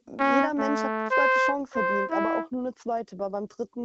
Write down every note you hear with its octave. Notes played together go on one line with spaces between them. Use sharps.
C#4
A3
C5
C5
E4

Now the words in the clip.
jeder Mensch hat eine zweite Chance verdient, aber auch nur eine zweite, weil beim dritten